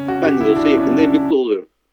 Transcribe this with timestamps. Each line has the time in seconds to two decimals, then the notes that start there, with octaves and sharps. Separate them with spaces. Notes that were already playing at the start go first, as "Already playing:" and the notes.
Already playing: C#3 C#4
0.08 F#4
0.24 C#3 G4
0.41 E4
0.56 C#3 D4
0.78 C#4
0.89 F#3
0.99 D4